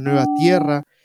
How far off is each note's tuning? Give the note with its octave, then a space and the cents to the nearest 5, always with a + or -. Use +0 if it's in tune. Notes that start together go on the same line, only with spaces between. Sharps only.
D4 -10 F#5 +45